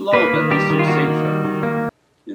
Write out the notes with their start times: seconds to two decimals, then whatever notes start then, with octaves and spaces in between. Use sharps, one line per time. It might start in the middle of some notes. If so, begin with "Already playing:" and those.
0.13 A#3 B4
0.33 D#3
0.51 G3 G4
0.70 D#3
0.79 F4
0.88 A#3 F#4
1.07 D#3
1.25 G3
1.45 D#3
1.63 A#3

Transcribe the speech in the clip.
love, at least you're safer. You